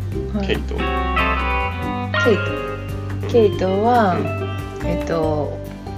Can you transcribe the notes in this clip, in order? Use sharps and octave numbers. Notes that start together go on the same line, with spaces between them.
F3 C4 F#4 C#5
A4 C5 C#5 D#5 E5
G4 B4 C#5
B3
D#5 C6 C#6 F6
G#4 C5 C#5
F4
G#4
E5
G4
D4